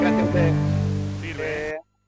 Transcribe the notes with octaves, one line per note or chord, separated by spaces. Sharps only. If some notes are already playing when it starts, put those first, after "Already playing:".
Already playing: A2 A3 D4
G1 G2 D3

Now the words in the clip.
gracias a ustedes. Sirve, Eh, ¿eh?